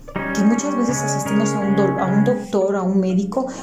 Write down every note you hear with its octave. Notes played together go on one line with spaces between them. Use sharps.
G3 C#4 D#4
G3 C#4
C#3 G#3 C#4
C#3 G#3 C#4 A#4
C#3 G#3 C#4
C#3 G#3 C#4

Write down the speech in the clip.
que muchas veces asistimos a un, a un doctor, a un médico,